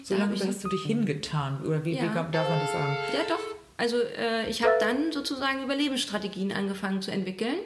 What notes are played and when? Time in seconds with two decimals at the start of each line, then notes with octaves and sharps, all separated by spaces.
0.16 G#3
0.65 D#6
0.85 D3
2.34 A4 C5
2.46 G#4 F5
4.64 A4 B4 E5 F5 E6 A6